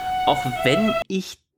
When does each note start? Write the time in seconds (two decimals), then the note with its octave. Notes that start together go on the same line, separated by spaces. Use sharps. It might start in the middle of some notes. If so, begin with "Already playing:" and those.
Already playing: F#5
0.58 E5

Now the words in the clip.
Auch wenn ich